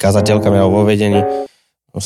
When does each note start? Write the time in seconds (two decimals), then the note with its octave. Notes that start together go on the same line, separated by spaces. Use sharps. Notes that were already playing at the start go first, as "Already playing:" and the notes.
0.17 E2 A2 G#3 C4
1.11 C#4 G4 G#4 D5 F5 F#5